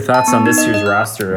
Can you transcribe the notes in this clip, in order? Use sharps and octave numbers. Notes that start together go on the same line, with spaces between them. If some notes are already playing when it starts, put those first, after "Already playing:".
A5
B3
D#4
D#5
D#5
F6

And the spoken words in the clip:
thoughts on this year's roster?